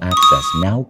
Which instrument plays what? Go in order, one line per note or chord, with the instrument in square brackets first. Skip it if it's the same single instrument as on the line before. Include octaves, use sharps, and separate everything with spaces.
[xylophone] D#6
C#6
D#6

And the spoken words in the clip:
Access now